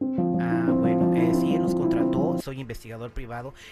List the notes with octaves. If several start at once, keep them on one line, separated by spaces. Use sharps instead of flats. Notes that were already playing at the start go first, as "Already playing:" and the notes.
C4
F3
F3
E4
C4
F3
F3
E4
C4
F3
F3
E4
C4
F3